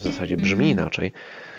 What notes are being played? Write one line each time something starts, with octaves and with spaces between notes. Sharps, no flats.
C#4
G3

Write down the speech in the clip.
w zasadzie brzmi inaczej,